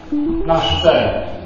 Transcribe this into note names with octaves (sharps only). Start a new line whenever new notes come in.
D4
E4
G4
A4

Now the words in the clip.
那是在